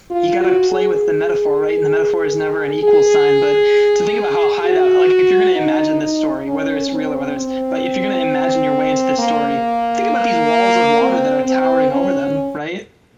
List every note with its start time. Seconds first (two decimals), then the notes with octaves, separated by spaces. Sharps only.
0.10 F4
0.41 F#4
0.70 G#4
2.83 G#4
4.65 F#4
5.56 D#4
6.01 D#4
6.46 C#4
6.91 C4
7.37 C4
9.18 A#3
11.01 C4
11.46 C4
11.91 C#4